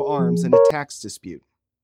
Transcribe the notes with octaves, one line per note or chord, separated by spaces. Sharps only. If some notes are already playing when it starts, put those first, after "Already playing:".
Already playing: G#4
F3
A#4 C#5